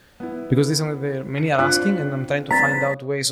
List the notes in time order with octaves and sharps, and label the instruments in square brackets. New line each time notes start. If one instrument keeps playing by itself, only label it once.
[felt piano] B3 E4
C#7
[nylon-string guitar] C4 D4 F4 [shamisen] D5 [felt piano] F#6 B6
[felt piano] B3 C4 D4 [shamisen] A#5 [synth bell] A6 B6